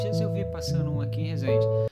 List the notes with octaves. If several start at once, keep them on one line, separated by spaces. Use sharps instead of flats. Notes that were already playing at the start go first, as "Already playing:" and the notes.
Already playing: A2 B4 E5
E3
E2
C#3 E3
A2
E3
A2 A4 C#5